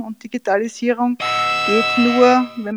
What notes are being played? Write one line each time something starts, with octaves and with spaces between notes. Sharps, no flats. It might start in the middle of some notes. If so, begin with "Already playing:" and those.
D#5 F#5 E6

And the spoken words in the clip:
Und Digitalisierung geht nur, wenn